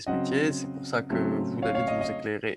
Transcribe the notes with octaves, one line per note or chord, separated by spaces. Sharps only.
C#3 F#3 C4 D#5 F#5
C#3 F#3 A3 C4
C#5 F5
C#5 F5
D#5
D#5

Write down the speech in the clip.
ce métier. C'est pour ça que vous, David, vous éclairez